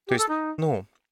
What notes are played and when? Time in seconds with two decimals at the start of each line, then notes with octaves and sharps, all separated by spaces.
0.07 G4
0.18 A4
0.28 D#4